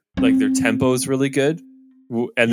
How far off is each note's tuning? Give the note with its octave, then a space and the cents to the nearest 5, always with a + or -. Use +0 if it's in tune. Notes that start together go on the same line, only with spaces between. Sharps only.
C4 +10